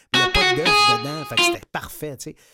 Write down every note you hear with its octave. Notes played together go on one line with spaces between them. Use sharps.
F#4
G#4
F#4
G#4
F4